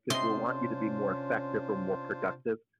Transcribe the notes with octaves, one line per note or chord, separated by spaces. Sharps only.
C3 C#4 D4 F4 C5 D#5 C6